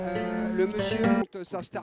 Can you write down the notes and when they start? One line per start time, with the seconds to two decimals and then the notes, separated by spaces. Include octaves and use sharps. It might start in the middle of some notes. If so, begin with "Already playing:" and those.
Already playing: F#3
0.15 A3
0.79 G3
0.91 A3
1.04 G3 A#3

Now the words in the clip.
euh, le monsieur monte sa Profitez-en.